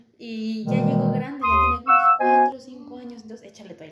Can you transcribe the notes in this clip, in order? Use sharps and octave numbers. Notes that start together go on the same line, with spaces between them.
B2 D#3 E3 G3 G#3 A#3
D#2 C6 D#6
F5 F#5 C#6 E6
B3 F#4 C5 D#5 G#5